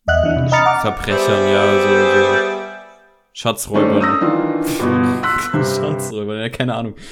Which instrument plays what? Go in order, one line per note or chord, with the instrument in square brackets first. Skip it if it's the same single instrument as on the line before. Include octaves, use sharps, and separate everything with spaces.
[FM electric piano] E2 D#5 E5 F#5 F#6
E3 D4
C3
D#5 A#5 B5 F6 A6 C#7
F#5 D6
[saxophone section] G3 B3 G#4 C5 E5
[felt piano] D#3 A3 C#4 D4 C5
D#6 E6 A#6
D#3 E3 D4 F4
G1 B2
C6 E6 F#6 B6
G2 C3 C5